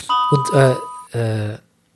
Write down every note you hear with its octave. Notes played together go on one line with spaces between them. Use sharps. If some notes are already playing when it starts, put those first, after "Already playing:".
B5 D#6 F#7